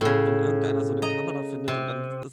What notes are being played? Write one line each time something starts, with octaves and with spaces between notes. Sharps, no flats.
A2 C#3
D#5 A#5
C3